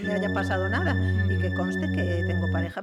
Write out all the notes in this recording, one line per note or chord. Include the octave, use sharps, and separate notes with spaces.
F#2 A6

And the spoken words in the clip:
me haya pasado nada. Y que conste que tengo pareja,